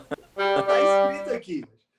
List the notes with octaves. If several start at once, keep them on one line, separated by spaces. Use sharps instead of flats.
G3
G3